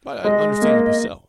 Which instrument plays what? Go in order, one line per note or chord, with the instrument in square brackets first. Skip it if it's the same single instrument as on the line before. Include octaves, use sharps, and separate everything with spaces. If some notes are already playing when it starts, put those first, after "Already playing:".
[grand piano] G#3 [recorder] D#5
[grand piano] A#3